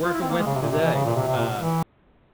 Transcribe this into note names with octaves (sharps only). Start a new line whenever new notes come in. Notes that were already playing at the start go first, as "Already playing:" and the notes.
F4
E4
C4
A#3
G#3
C#3
C3
A#2
C3
E3
C#3
A#2
C3
C3
A#2
E3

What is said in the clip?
working with today? Uh,